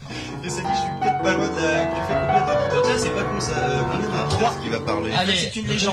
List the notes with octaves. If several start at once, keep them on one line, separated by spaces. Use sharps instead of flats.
B1
C#3
C#2
F#2 G5
F#1
C#3 F#5
E2
D3
E2
F#2 E5
G1
C#3 E5
D2 F#5
G2 D5
C#5
G1
B4
B2 A4
B1
D2
E1
B2 F#4
C#2
D3
D2
F#2 G4
F#1
D3
E2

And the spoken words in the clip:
Et ça dit, je suis peut-être pas loin de la. Tu fais combien d'auditeurs? Tiens, c'est pas con ça. euh, combien Ah, d'auditeurs? qui va parler. Allez, C'est une légende.